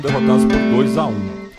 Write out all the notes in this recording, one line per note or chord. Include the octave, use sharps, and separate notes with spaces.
C3 A3
G3 A3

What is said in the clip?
derrotados por 2 a 1.